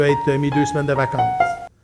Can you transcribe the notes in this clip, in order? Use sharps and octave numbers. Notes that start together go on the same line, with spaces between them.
A#5
G#5
A#5
F#5
F5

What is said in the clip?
être mes deux semaines de vacances